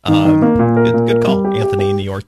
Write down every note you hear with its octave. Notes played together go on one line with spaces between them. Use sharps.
D#3
D#3
A#3
A#2
A#4
A#2
A#4
G3
G4
G4
G4